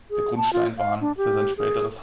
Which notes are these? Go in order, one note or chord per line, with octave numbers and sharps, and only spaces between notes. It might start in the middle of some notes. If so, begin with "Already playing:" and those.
G#4
A5
F4
F5
D4
G4
G#4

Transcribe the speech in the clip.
der Grundstein waren für sein späteres